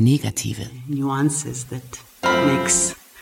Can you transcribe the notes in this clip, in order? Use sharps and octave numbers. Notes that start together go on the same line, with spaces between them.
F#2 F3 A3 C4 F5 B5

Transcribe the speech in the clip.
negative.